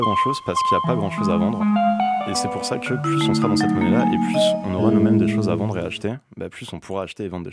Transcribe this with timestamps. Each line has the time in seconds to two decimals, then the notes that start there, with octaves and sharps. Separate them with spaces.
0.01 C6
0.56 C6
0.84 E3
1.18 G#3
1.60 G#3
1.76 F5
2.00 F#5
2.21 D5
2.35 B3
2.61 B3
2.86 D3
3.04 E4
3.21 A3
3.42 D#4
3.61 F#3
3.81 A#3
4.00 G#5
4.34 D#5
4.78 A2 G#3 A3 E4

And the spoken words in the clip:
grand chose parce qu'il n'y a pas grand chose à vendre. Et c'est pour ça que plus on sera dans cette monnaie-là, et plus on aura nous-mêmes des choses à vendre et acheter, bah plus on pourra acheter et vendre des